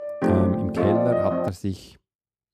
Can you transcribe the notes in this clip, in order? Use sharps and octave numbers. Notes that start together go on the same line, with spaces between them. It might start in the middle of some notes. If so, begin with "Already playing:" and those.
Already playing: D5
F3 A3 C4 D#4 G4
F3 C4 F4 A4 D#5
D5
D#5
F3 C4 D#5